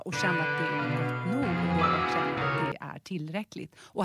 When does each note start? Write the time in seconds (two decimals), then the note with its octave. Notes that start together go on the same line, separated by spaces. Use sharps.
0.13 D3 D4 B4 D6
0.79 B2 B3 F5
1.42 F2 B3 G#4
1.79 E4 F#4 G#5 D6 E6
2.37 C#2 D#4 A#4 C#5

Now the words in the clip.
och känna att det är gott nog och jag känner att det är tillräckligt och